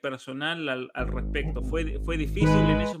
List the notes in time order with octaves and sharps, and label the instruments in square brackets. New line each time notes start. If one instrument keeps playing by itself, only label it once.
[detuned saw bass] G#1
[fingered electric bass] D#3 [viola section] G#3 B4